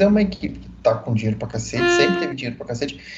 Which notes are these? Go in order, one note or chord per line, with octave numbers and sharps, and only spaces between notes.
F4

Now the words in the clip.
é uma equipe que tá com dinheiro pra cacete, sempre teve dinheiro pra cacete,